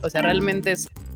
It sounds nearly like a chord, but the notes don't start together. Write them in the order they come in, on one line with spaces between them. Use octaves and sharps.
D4 A3 D#4 D#3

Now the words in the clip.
O sea, realmente es,